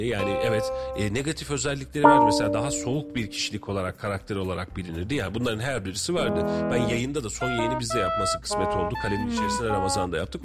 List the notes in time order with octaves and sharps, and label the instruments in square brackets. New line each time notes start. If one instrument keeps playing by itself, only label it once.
[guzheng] C4
[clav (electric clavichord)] D4 A#4
[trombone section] E2 G#3
[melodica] F5
D#4
E5
G#3
A5
B4
C#4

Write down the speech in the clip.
Yani evet e, negatif özellikleri vardı. Mesela daha soğuk bir kişilik olarak, karakter olarak bilinirdi. Yani bunların her birisi vardı. Ben yayında da son yayını bizde yapması kısmet oldu. Kalenin Hmm. içerisinde Ramazan'da yaptık.